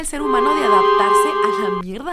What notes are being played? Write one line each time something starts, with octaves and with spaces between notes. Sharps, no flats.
G4 G#4 C6